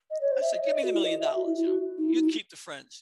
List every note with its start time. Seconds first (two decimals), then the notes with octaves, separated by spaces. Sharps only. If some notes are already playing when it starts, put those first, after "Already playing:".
0.11 D#5
0.21 C#5
0.32 C5
0.42 E5
0.53 D#5
0.63 C#5
0.73 D#5
0.84 F#4
0.94 E4
1.04 D#5
1.20 E5
1.36 F#4
1.47 E4
1.57 E4
1.67 F#4
1.98 D#4
2.09 E4
2.19 D#4